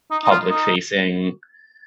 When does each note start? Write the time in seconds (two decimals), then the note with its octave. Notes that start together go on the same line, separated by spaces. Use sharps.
0.11 D#4
0.25 D#4
0.31 F4
0.51 D#4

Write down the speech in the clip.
public facing